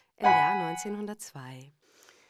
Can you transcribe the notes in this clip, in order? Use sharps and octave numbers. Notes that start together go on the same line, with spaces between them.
F#5 G#5 B5